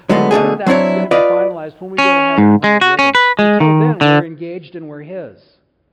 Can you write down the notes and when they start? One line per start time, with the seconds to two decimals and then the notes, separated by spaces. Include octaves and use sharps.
0.09 D3 F#3 G#3 A3 B3
0.31 B2 D3 A3 G#4
0.66 F#3 C4 D4 E4 C#5
1.11 F4 B4 D5 D#5 F5
1.98 C#4
2.38 G#2
2.64 G#3
2.81 F#4
2.99 C#4
3.15 B4
3.39 G#3
3.60 D#3
4.01 D3